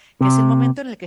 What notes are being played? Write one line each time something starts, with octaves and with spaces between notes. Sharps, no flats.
C3